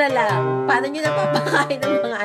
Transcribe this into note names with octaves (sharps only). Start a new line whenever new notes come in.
D#3
C3
D3
G3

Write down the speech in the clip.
na lang. Paano nyo napapakain ng mga